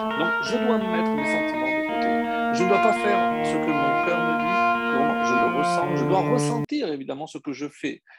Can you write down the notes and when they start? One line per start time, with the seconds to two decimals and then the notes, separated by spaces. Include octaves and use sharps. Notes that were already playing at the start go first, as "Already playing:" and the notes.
Already playing: A3
0.11 A#4
0.46 A3
0.81 A3
1.18 D#4
1.54 D#4
1.89 A#3
2.24 A#3
2.60 F4
2.96 A#3
3.31 D#3
3.68 F4
4.03 A#3
4.39 F4
4.75 A#3
5.10 F4
5.47 F3
5.82 D3
6.17 D3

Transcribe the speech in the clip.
Donc, je dois mettre mes sentiments de côté. Je ne dois pas faire ce que mon cœur me dit, comment je le ressens. Je dois ressentir évidemment ce que je fais,